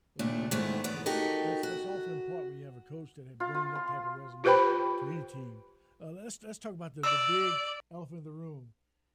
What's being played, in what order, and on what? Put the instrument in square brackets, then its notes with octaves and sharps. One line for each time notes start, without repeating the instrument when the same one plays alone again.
[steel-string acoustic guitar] D#2 A#2 A3 D4
G#2 D#3 A3 B3
E2 B3 D5
D#4 F#4 G4 A4 A#4
F#4
[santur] F4
F4
C6
[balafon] F4 G4 B4 C5 G5 B5
[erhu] D5 [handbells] E6